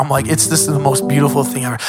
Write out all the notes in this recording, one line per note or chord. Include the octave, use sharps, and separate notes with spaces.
A2
G3
G3
B3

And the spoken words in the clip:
I'm like, it's this is the most beautiful thing ever.